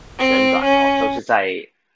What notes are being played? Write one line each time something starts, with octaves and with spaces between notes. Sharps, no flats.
C4
C#4